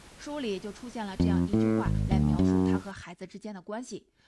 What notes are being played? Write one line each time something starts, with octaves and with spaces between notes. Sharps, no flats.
F2
A2
G#1
D2
F#2